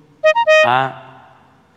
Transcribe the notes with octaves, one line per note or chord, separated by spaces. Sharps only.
D#5
A#5
D#5